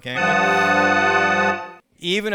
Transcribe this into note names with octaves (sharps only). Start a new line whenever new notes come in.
G2 F3 F#5 A5 D#6